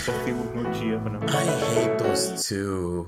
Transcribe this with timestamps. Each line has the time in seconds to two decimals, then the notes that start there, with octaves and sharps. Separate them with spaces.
0.08 B2 A3 F#4 B4
0.64 A2 E3 B3 F#4 B4
1.20 C#3 E3 A3
1.33 C#5 F#5
1.48 B4 E5
1.62 A4 C#5
1.76 B2 F#3 A3 E4 A4
2.04 C#4 F#4